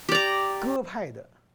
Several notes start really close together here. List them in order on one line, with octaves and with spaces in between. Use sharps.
G4 D5 A#5